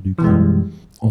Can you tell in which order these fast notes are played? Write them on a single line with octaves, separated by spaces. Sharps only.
E3 B2 G#3 F#2 G3